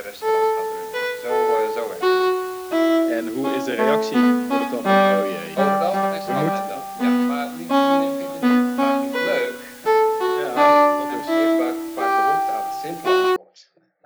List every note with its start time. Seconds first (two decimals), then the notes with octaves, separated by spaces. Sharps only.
0.23 A4
0.94 B4
1.30 A4
2.02 F#4
2.72 E4
3.44 C#4
3.79 A3
4.15 B3
4.50 C#4
4.86 G3
5.58 G3
5.94 G3
6.28 G3
7.00 B3
7.71 C#4
8.42 B3
8.78 C#4
9.13 B4
9.86 A4
10.21 F#4
10.57 D4
11.28 E4
11.99 G4
13.06 F#4